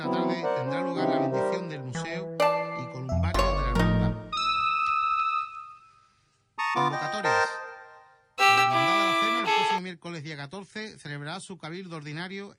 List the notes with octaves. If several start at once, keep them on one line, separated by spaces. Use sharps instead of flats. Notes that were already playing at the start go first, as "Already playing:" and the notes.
F#3 B3 C4 E4
A#4 C5 D5 F#5
C#4 C5
C#3 E3 C4 D#4 G4
G3 G4 A#4 C5
E3
D5 A5 D6 C7
F2 E5
G1 F4 C#5 D6
A2 F3 A3 D#4 A#4
D#6 E6
A5 A#5 C#6 D#6
B3 F4 D6
D#5 G5
A#4 C5 D#5 G5 A5
G4 E6
E4 D6
G#4 A4